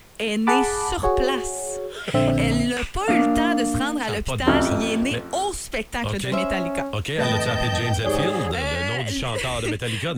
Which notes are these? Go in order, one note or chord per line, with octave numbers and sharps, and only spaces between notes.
G#4 F#5 A5 B5 D6
F#4 G#4 C#5
A#1 D3 C4 E5
A#3 D4 F5
A1 F2 F6
C#4 C5 E5
G#1 F3 A3 B4 D#5 G5 A5 G6
G#2 G4 G#4 C#5 D5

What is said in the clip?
est né sur place. Elle n'a pas eu le temps de se rendre à Ça a pas de l'hôpital. bon il est né Mais- au spectacle de Metallica. OK, elle l'a-tu appelé James Hetfield, Euh, le nom du chanteur de Metallica?